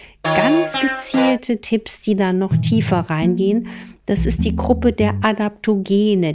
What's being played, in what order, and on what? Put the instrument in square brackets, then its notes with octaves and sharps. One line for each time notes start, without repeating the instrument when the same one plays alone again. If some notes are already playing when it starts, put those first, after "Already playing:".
[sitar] D#3 F4 C#5
C4
F2 B4
[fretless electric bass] G2 A#2 D#3 E3
F#3 A#3
B1 E3
D#2 F3 A3 C4
G2